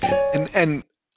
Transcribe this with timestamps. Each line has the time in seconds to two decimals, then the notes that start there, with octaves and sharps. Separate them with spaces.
0.03 G5
0.06 D5
0.08 G#5
0.11 C#5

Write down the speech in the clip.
And and